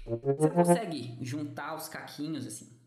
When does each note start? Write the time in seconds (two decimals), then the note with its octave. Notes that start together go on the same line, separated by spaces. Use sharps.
0.08 A#2
0.25 C#3
0.40 D#3
0.56 F3
0.67 F3